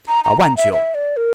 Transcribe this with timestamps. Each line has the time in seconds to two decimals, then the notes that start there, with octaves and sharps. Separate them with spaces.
0.08 A#5
0.24 A#5
0.41 A#5
0.57 E5
0.73 E5
0.95 D5
1.17 A#4